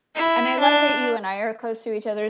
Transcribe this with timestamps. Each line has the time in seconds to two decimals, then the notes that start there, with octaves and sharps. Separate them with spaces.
0.16 E4
0.60 D4